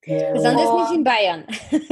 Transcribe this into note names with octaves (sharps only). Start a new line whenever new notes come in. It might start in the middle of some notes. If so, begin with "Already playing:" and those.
D#3 C#5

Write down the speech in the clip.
Besonders Und- nicht in Bayern.